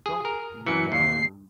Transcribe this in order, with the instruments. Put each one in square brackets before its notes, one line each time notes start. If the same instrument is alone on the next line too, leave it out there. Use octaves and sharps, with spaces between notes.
[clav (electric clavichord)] G#4
A#4
[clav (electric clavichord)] F#2 E3 [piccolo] C#7
[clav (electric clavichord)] D#2 [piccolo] C7